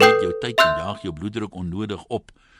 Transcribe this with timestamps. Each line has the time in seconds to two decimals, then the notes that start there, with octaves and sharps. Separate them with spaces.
0.01 A4 B4 G5 D#6 G6 C7
0.58 E5 C6 E6 F#6 G6